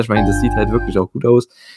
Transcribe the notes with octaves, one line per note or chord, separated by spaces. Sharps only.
G1 D4 F4 G5 G#5 G6